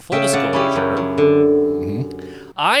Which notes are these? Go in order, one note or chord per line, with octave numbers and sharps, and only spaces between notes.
C#3 E5 G5
C#3 D5 F#5
C#4 E4 G4
F#2
F#2
D3